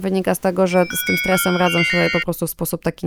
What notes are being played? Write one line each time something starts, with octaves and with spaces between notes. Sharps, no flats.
D7
F#6
C#7
F6
F7
C7
A#6